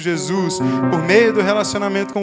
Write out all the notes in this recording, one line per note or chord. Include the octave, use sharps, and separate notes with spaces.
F#3
F#3
C3
C4